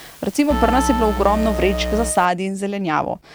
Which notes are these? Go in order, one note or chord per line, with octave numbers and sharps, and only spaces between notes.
B1 A4
D#5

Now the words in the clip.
Recimo, pri nas je bilo ogromno vrečk za sadje in zelenjavo.